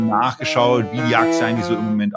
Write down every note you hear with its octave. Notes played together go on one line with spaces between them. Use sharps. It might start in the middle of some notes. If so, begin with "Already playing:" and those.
Already playing: E3 E4
D#3 D#4
C#3 C#4
D3 D4
D#3 D#4
E3 E4
F3 F4